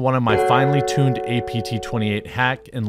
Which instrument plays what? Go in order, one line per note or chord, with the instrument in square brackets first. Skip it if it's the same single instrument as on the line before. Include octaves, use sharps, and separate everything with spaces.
[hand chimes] F#4 C#5 F#5 [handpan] A4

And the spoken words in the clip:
one of my finely tuned APT 28 hack and